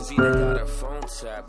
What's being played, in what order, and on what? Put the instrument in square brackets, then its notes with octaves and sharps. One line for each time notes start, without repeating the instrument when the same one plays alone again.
[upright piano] C3 F6